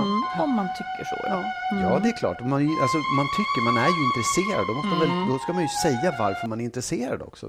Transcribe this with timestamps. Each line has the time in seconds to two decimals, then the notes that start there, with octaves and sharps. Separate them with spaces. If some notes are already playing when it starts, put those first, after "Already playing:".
Already playing: C6
0.28 F#5
2.69 C6
3.03 C#6
4.41 C6
4.75 C6
5.09 A#5
5.43 G#5
5.78 F#5
6.12 F5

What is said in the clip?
Mm, om man tycker så, ja. Ja, ja, det är klart. Man, alltså, man tycker, man är ju intresserad. Då, måste man Mm. väl, då ska man ju säga varför man är intresserad också.